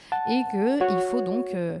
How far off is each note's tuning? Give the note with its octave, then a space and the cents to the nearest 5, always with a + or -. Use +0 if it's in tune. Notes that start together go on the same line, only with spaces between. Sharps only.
F#5 +0 A5 +0
F#4 -10 C#5 +0